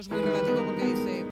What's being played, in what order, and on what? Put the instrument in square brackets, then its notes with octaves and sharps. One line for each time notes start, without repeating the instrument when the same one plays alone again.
[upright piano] E3 G#3 [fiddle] B4
[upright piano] D#3 G3
D#3 G3
B3 D#4
[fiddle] A#4
[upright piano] G#3 B3